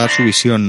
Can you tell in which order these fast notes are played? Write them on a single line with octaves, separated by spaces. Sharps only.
D4 E4 F#4 C5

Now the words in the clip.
dar su visión,